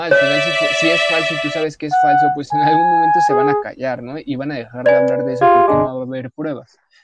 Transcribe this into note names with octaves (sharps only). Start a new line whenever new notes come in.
C#5 D5 E5
F#5
G#5
G#4
B4 D5 G#5
F4 G4 G#4 G#6
G1 G#3 D4 D6